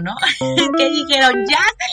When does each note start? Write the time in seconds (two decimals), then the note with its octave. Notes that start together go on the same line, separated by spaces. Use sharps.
0.19 C#7
0.41 C3
0.60 C#4
0.74 E4
1.21 D#6
1.34 G4
1.49 G#5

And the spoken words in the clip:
¿no? que dijeron, ya se